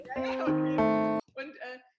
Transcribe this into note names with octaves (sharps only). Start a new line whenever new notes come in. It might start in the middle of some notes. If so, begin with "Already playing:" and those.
C4
D#3
A3